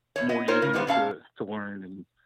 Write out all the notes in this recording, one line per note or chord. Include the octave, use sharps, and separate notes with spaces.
E2 C#5
B3 D#5
D#4 F4 A#4 C5 C#5
C#3 A#4
D#3 G3 A3 B3 C5 F5
A#2 C#4 F5 A5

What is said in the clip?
more easier to to learn and